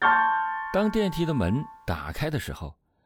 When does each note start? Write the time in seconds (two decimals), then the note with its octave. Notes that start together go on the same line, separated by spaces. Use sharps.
0.02 A5 C6 C#6 F6 G6 A6